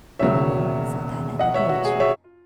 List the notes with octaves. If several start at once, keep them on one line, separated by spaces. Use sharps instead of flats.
E1 D#2 C#3 F#3 C#5 E5
D#5 F#5
C#5 E5
F#4
G#4
C#5 E5